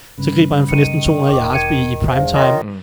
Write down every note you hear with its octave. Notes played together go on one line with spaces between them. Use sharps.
G2 C#3 B4
D#3 C#7 D#7
E1 D6
G#6 C#7 D#7
E2 G2 C5 F5
D#3 D#4 F4 C#5 D#5 A#6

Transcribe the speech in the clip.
så griber han for næsten 200 yards i, i primetime, mm.